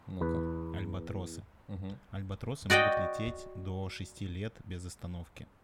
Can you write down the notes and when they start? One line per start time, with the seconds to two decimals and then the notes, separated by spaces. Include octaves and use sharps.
0.21 E2 B4
2.70 F#4 D5 D#5 G5